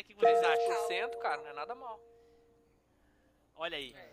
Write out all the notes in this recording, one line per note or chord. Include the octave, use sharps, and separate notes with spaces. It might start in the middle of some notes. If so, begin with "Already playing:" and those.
A#4 F5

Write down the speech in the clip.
O que vocês acham? 300%, cara, não é nada mal. Olha aí.